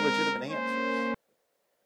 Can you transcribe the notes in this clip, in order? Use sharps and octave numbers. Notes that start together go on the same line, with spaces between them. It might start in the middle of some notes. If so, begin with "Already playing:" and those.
Already playing: G#3 C4 A#4
A#3 C#4 C5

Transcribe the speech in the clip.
legitimate answers.